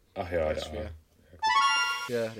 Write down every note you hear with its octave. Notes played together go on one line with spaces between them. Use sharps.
A5
B5
C#6
F6